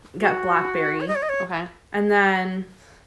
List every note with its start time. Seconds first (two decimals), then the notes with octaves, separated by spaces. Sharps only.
0.20 F#4
1.00 C#5
1.08 D#5
1.15 C#5
1.22 D#5
1.29 C#5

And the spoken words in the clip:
get blackberry, Okay. and then